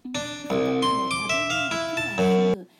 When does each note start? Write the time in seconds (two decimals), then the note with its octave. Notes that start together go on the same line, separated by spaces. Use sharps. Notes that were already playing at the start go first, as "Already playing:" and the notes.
0.15 D4
0.50 C2
0.82 C6
1.11 D6
1.30 E5
1.50 F5
1.71 E4
1.97 A5
2.18 F#2